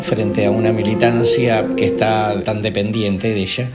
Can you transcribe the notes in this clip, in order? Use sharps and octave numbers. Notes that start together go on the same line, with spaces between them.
F3
C4
F4
F3
F3
F4
A#4
F3
C4
A#4
F3
F3
F3
F3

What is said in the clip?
frente a una militancia que está tan dependiente de ella.